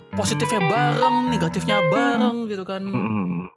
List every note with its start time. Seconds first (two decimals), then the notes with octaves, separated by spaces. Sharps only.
0.13 G2
0.27 D3
0.43 B4
0.61 G4
0.76 D3
1.02 A#5
1.27 E2
1.51 E2
1.69 C5
1.96 C#4
2.14 A3